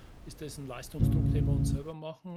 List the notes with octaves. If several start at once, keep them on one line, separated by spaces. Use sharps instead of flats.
A1 D2 A2 C#3